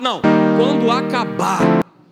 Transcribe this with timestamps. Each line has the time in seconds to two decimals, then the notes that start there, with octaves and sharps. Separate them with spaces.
0.24 D#3 G3 A#3 D#4
1.60 D3 F3 A3 C4 E4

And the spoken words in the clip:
Não. Quando acabar.